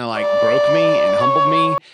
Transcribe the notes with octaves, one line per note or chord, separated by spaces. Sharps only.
D5
C#5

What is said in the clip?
of like broke me and humbled me,